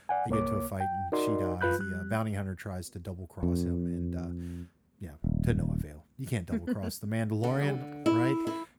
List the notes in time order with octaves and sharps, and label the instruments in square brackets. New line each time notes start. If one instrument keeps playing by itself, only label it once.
[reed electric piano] D5 F#5 G#5
C2 A#3 C#5 D6
G5
D#4 F#4 A#4 D5 D#5 C6
F#2 F4 B4 B5 F#6 G6
G3 F#6
[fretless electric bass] F2
D#1
[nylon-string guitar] D3
E4
E4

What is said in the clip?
they get into a fight, and she dies. The uh, bounty hunter tries to double cross him, and uh, yeah, to no avail. You can't double cross the Mandalorian, right?